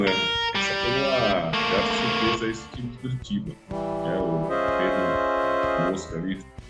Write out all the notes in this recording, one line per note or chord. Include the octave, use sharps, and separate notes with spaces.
A#4
G3
A3 A#3
E3 G3
C#4 F4 G#4 C5 D#5 E5